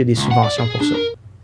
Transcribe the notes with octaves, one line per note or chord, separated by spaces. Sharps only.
C#2
F#5
D5
G#4
D4
A#4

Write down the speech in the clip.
y a des subventions pour ça.